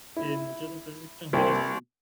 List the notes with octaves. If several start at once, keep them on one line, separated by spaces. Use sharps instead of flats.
E4
C2